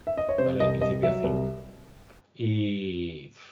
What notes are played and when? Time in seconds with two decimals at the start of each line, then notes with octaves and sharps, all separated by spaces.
0.07 E5
0.17 D#5
0.29 C#5
0.38 C3 C5
0.60 C2 D#5
0.81 C2 D#5
1.03 F#3 E5
1.24 C2